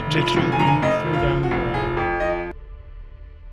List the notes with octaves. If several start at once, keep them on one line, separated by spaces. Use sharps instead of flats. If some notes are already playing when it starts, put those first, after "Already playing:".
Already playing: F1
F3
B5
F1
G#5
F1 A#5
G#5
F1 D#5
F3
F4
F3
F#4
F1
F3 G#4
F2
F3 D#5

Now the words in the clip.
do, Make sure that you throw down your uh,